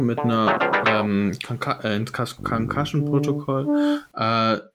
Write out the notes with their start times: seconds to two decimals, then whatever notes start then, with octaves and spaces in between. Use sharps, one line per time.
0.18 D3
0.47 A#2 D#3 F#3 G#3 A3
0.60 C#2 B2 F3 D5 F5
0.73 G3 B3 D#4 G#4 A#4 D5
0.86 F#3 D#4 E4 G4 A4 C5
2.38 G1
2.93 D3
3.66 D4